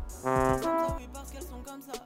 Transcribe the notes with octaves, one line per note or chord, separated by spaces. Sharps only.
C3
E4